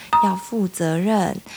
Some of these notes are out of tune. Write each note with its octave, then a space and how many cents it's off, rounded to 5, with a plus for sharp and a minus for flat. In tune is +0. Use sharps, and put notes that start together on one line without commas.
A#5 +25 D#6 +0